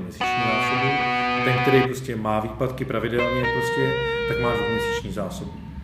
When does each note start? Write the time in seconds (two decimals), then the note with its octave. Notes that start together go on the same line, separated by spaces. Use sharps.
0.21 B3 F#4
3.19 C5
3.44 A#4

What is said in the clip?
měsíční zásobu. Ten, který prostě má výpadky pravidelně, prostě, tak má dvouměsíční zásobu.